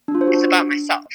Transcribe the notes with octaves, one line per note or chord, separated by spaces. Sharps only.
D4
F4
C5
F#4
D4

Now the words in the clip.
it's about myself.